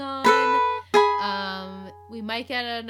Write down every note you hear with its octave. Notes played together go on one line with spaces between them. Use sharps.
A4 B4 B5
G#4 G#5 B5